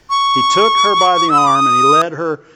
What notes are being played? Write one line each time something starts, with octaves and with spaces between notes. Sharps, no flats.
C#6
E6
D#6
D6
D#6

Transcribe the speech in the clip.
He took her by the arm and he led her